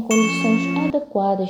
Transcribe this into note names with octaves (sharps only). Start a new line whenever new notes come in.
F3 C#4 C#6 C#7 E7